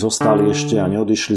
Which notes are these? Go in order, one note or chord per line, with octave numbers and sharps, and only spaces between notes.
D3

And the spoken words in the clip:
zostali ešte a neodišli